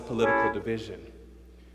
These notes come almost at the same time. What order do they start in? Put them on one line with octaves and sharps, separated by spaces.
G4 A4 C#4 E4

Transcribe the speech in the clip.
political division.